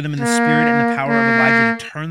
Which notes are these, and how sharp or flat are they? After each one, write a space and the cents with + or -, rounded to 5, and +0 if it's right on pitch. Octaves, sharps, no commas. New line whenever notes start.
A#3 +15
A#3 -25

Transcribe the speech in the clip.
them in the spirit and the power of Elijah to turn